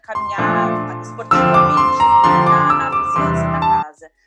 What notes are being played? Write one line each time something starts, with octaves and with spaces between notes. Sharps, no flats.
C6
A#2 F3 A3 D4
D3 F3 C4 E6
D6
C6
A#5
D3 F3 C4 C6
D6
E6
D6
E2 C3 G3 D4 C6
A5